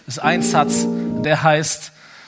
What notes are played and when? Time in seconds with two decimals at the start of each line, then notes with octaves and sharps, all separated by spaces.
0.23 F3 A#3 D4 G4
0.44 G#4
0.66 F3 A#3 D4 A#4
1.07 A#2 G#3 C4 D#4